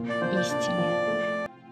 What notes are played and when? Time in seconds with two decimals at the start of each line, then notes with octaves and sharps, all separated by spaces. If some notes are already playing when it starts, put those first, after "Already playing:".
Already playing: A#2
0.09 D5
0.21 F3 C5
0.35 D5
0.49 D4 D5
0.78 F3
1.07 A3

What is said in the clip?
истине.